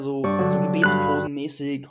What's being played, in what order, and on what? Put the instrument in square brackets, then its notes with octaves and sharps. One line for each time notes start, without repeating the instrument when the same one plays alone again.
[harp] G2 D5 C#6
D3 F#3
[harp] G2 [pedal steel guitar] F5 B5 F#6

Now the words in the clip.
so, so Gebetsposen-mäßig